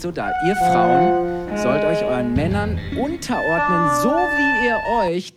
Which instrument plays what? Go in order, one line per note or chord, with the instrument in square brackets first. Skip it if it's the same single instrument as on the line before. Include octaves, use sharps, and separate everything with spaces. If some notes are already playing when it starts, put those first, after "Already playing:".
[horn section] F#5
[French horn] F3
[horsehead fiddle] G#3
[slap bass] F#2
E2
G2
C#4
[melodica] A5
D4
A5
A#5